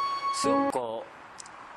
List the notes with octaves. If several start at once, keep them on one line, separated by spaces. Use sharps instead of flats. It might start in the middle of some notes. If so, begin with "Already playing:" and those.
Already playing: C#6
C#4